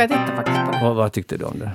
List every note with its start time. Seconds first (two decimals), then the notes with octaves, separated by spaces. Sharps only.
0.11 B2 G3 C4 G5
0.46 C3 F3
0.55 G5
0.73 G5